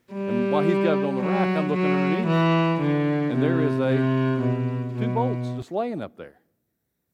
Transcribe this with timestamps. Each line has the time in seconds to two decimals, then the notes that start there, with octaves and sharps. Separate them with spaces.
0.13 G3
1.20 F#3
1.73 F#3
2.27 E3
2.80 D3
3.34 C3
3.87 C3
4.40 B2
4.94 B2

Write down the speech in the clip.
And while he's got it on the rack, I'm looking underneath, and there is a two bolts just laying up there.